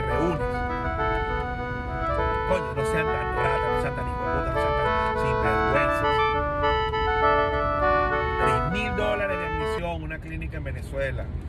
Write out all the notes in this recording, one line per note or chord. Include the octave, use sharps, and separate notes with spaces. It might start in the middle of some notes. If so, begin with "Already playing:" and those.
Already playing: A4
B3 D5
B3 B4
F#5
E4 E5
F#5
A4 F#5
B3
B3
E4
E5
D5
A4 B4
A3
A3 A4
F#4
A4 B4
B3
B3
E4
A4 D5
A3 B4
A3 B4
E4 F#5
D4 A5
A5
A4 B5
D6
D4
A4 B5
A4 B5
F#5
D4 E5
E5
D4 E5
F#4 D5
A4 F#5
B3 E5
B3 F#5
D4
A4 A5
A3 B5